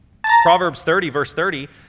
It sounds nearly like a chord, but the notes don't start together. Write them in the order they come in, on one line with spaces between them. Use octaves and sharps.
A5 A6 A#5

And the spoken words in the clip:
Proverbs 30, verse 30,